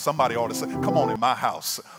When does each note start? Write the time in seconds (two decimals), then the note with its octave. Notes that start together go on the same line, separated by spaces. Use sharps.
0.17 G2 E3 E4
0.31 F#4
0.44 C4 E4
0.73 E2 C3 D#3 E4 G4
0.89 B4
1.00 A4